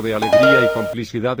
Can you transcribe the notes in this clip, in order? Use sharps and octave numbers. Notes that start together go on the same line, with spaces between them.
G#5
D#5
A#4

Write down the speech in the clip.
de alegría y complicidad